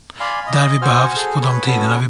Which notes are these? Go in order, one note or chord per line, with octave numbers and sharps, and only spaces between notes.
D5 F5 G#5 B5 C6
D#5
F#4 C5 G#5 F6
G#4 A4
B4 C#5
B3 C#4 F#4 A4